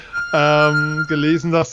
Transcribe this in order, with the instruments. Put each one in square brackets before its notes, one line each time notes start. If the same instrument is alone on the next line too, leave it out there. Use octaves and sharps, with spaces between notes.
[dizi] F6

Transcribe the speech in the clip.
ähm, gelesen, dass